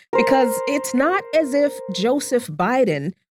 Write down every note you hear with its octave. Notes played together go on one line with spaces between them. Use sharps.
A#4 C5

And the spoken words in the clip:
because it's not as if Joseph Biden